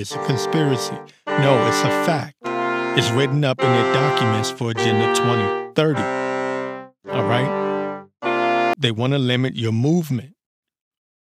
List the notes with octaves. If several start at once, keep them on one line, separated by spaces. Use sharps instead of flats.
D3 G3 A#3 G4
D3 G3 D4
C3 A#3 F4
C3 F3 C4 G4
A#2 A#3 G4
C3 G3 C4
G2 D3 G3
C3 A#3 D4 F4